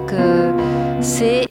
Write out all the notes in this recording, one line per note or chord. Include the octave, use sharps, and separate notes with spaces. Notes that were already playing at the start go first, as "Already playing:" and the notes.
Already playing: C#2 F#4
B2 F4
C#2
B2